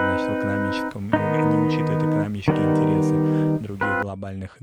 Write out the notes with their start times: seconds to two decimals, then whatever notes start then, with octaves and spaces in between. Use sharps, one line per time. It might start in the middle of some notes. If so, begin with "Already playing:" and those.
Already playing: C4 D#4 B4
1.13 D#3 B3 D#4
2.48 D#3 G3 B3 D#4
3.81 C4 F4 B4